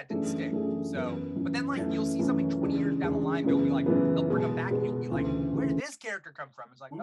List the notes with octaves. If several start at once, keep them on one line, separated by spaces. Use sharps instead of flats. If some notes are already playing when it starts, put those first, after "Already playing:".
F#2 E3 A3 D4 G#4
F#2 E3 A3 D4 G#4
F#2 E3 B3
F#2 E3 B3
F#2 E3 A3 C#4
F#2 E3 A3 C#4
E2 C#3 G#3 D4
E2 C#3 G#3 D4
F#2 C#3 E3 B3
F#2 C#3 E3 B3
B2 G#3 B3
B2 G#3 B3
D2 C#3 E3
D2 C#3 E3